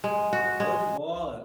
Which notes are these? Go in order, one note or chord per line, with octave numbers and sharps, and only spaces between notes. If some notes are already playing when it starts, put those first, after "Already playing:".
G#3
F#4
G#3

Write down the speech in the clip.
Show de bola.